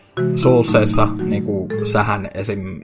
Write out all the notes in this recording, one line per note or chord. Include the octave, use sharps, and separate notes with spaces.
C3 E3 G#3 F#4
E4
A2 F#3 A3 D#4
D#4
D#3 F#3 A3 F#4
A2 G#3 G#4 A4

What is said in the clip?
Soulseissa niin kuin sähän esim.